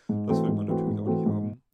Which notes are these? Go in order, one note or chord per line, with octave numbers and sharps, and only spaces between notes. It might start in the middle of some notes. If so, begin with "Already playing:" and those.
G#2
E3 A3 C4 F#4
G#2
E3 A3 C4 F#4
G#2
E3 A3 C4 F#4
G#2